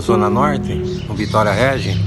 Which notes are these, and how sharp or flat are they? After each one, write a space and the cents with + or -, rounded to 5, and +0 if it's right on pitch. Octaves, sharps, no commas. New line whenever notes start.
G3 +40 F#4 -25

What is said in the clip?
Zona Norte, no Vitória Regi.